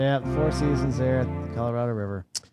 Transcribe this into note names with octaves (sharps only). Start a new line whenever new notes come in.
C2 C3 F3
F2 D3 A3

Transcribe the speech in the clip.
Yeah, the four seasons there at the Colorado River.